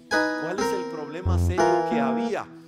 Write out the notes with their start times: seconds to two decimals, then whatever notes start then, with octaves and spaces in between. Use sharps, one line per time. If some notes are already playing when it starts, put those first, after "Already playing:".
0.11 D#4 B4 G#5
0.58 C4 A#4
1.25 F2
1.58 E3 F4 A#4
1.92 A#3